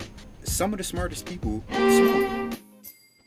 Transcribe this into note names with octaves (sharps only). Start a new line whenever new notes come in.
A#3 C4 G4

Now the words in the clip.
some of the smartest people smoke.